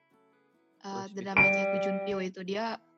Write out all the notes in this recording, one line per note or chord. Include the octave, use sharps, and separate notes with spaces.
G3 D7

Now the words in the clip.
Uh, dramanya Gu Junpyo itu dia